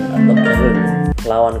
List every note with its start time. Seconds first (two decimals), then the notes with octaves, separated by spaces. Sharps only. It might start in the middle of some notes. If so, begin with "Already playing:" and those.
Already playing: D3 C4 C5
0.16 A3
0.37 D#5
0.45 F2 A#4 D5
0.75 D3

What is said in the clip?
atau gerun. Lawan